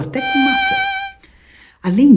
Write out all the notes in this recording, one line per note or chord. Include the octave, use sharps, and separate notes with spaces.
G5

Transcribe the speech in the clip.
até com má fé. Além